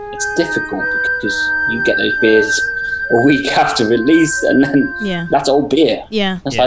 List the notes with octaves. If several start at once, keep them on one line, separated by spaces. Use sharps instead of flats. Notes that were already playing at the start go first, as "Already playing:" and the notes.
Already playing: G#4
G6
D#4
G6
B4 G6
D#4 G6
G4
D4
A#4
C#5
A4 G6
F4
C#5
F4